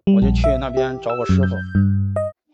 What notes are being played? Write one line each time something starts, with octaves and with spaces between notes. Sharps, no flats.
G3
A#1
E5
G4
E6
F#2
G6
G2
D#5